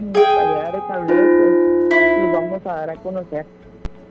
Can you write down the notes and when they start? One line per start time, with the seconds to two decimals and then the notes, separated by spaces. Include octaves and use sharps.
0.15 G#4 G5
1.08 D#4 F4 C5
1.91 E4